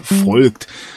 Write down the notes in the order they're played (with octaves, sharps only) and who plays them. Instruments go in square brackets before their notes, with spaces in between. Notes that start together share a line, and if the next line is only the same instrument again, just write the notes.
[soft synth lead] G3